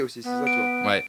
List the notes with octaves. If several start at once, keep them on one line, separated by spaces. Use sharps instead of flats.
B3
D7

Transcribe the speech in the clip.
aussi, c'est ça, tu vois. Ouais.